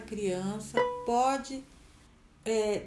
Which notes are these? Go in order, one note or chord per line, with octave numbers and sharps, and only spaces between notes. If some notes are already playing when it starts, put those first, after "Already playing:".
B4 B5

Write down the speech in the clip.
criança pode é,